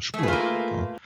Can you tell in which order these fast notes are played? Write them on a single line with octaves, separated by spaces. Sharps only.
A3 G#4 B4 F4 A#3